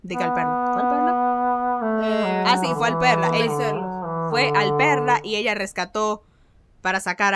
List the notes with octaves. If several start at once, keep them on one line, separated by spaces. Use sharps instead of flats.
B3
A3
F#3
E3
D3
E3
D3
F#3
E3
D3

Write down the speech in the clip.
Diga al Perla. ¿Fue al Perla? Eh, ah, sí, fue al Perla. fue al Perla y ella rescató para sacar